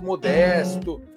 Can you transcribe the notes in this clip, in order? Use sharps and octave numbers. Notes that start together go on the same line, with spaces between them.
C#3 F3 F#3 A3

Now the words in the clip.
modesto,